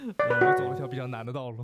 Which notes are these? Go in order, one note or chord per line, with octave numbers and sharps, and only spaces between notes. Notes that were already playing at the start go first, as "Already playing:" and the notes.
D5
B4
F#4